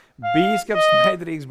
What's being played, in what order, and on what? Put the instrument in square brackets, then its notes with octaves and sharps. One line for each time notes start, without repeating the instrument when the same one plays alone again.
[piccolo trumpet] F5
D#5